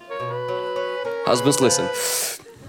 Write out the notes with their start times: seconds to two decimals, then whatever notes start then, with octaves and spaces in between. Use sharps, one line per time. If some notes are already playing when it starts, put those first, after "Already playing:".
Already playing: F4
0.10 A#4 C#5
0.20 B2
0.29 B4
0.48 F#3
0.76 C#4
1.05 C#4 A#4
1.24 C#5
1.33 C#3 B4
1.62 F3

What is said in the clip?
Husbands, listen.